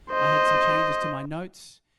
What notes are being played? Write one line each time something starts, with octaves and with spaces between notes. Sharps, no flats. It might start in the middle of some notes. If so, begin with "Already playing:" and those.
C5 D#5